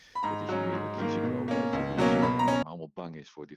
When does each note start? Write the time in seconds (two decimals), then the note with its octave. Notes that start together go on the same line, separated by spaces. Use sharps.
0.15 B5
0.23 G#2 A#5
0.49 F#3 C#4
0.73 G#2
0.98 D#3 A#3
1.23 B2
1.48 A#3 C#4
1.73 C#2
1.97 B2 F#3 A#3 C#4
2.22 B2 B5
2.39 A#5
2.48 C#4